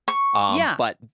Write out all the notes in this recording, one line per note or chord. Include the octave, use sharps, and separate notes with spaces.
C#6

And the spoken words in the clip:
Um, Yeah. but